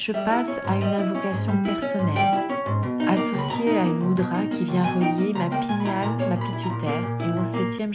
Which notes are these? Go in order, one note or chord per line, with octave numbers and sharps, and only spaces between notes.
G3 E5
E4
C#4
G#2
G3 D#5
E4
C#4
G#2
G3
E4
C#4
G#2
G3 G5
E4
C#4
G#2
B2
D#4
A#3
C#2
B5
B2 A#5
D#4
A#3
C#2
B2
D#4
A#3
C#2
B2 G#5
D#4 G5
A#3
C#2 A#5
A#3 G5
A#2 G#5
B5
E4 A#5
A#2 A#5
A#3 C#5
A#2
B5
E4
A#5
A#2
A#3
A#2
E4
A#2
A#3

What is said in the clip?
je passe à une invocation personnelle, associée à une mudra qui vient relier ma pinéale, ma pituitaire et mon septième